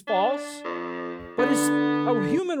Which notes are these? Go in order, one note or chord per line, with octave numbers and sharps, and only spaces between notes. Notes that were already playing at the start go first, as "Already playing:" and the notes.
D4
F2
D3 B3